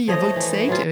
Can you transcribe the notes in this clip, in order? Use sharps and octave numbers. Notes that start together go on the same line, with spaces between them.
F3 A3 C#5 D#5
E3
F#3 G#3 F4